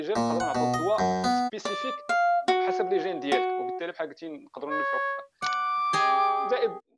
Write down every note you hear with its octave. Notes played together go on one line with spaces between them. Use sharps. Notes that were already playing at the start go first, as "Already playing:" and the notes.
A#2
F#5
B2
D#5
F#2
B3
D5
F5
F#4
F#4
C#5
F#5 D6
G4 G#4 D#5